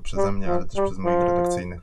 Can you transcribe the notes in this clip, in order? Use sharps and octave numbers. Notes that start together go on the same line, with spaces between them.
G3
F3
G3
F3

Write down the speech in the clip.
przeze mnie, ale też przez moich redakcyjnych